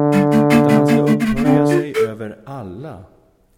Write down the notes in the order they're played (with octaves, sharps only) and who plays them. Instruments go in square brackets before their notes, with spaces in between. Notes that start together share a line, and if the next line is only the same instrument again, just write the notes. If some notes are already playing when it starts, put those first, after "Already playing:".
Already playing: [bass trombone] D3
[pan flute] G3
A3
A#3
A3
A#3
A3
A#3
A3
A#3
[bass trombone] D3 [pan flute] C4
[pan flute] F4
A4